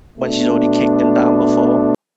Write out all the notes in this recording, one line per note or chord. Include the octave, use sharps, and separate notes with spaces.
B2 A3 D4